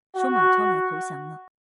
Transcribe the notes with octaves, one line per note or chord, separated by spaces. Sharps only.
F#4